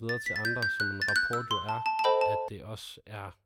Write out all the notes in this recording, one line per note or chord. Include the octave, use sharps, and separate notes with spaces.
A6
B6
A6
G6
G6
F#6
A6
G6
F#6
E6
C6
A5
A5
A5
A4 C5 D#5 G5 B5
A5